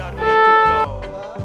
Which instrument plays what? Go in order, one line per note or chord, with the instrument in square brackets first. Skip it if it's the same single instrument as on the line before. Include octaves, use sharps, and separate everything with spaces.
[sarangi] A4